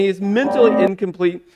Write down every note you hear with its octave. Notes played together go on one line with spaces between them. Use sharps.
G4
A2 F#3 G3 B3
C3 C4 D5 D#5
G3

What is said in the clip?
he is mentally incomplete